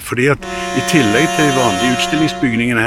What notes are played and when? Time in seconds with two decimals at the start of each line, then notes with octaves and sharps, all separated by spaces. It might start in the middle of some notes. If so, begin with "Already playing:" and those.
0.39 F#3 F4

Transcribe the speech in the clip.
Fordi at i tillegg til de vanlige utstillingsbygningene